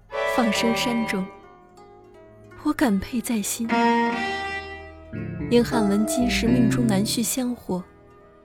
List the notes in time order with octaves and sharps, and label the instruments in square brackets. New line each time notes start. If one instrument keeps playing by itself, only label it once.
[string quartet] A4 B4 C#5 D5 E5 G5
D#2 G3
[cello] A#3
G4
[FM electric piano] A2 D3 F3
C2 D3
D#4 G#4 E5 F5
A#1 G3
C3 E3 F#3 D4 E4